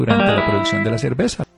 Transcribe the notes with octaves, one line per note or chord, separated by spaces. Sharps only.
A#3
G3
G#3
E4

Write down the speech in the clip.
durante la producción de la cerveza.